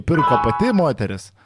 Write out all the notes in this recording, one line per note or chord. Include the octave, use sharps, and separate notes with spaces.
G#5 B5 C#6 E6 F#6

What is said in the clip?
pirko pati moteris.